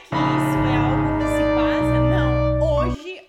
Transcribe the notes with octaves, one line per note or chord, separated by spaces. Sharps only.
A#1 C#3 D#4 B5
G#1
D5
B1
B3 C#6